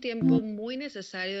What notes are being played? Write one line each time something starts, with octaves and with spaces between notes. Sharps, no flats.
E3 C4